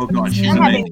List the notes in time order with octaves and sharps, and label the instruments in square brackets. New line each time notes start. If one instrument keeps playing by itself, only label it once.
[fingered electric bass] F#3 B3
[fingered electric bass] A2 [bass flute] G3
[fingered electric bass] F#3 B3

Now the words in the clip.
Oh, because God, she's I have amazing.